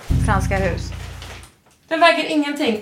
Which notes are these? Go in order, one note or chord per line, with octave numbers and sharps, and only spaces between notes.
A#1 F2 C3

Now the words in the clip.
franska hus. Den väger ingenting.